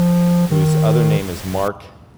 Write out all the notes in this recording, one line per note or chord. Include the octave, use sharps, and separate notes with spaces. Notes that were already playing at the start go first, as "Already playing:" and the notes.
Already playing: F3
D#3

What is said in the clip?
whose other name is Mark,